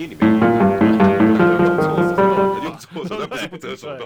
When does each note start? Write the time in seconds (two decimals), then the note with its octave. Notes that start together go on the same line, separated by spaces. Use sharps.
0.22 A2
0.42 A#2
0.60 G2
0.81 A2
1.00 G2
1.20 A2
1.39 F3
1.59 F3
1.78 D#3
1.98 F3
2.18 G3
2.37 G3